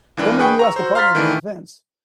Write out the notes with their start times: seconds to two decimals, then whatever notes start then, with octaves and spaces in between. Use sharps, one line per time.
0.17 C#2 E3 D4 A#4
0.39 G#4 B4 F#5 G5 C#6
0.59 A#5 C#6 E6
0.76 F#4 C5
0.95 F5 A#5 C6 F6 A6 B6
1.15 D#3 E3 A3 D4